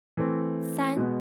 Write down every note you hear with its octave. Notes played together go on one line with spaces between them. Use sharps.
E3 A3 C4
B2 G#3 B3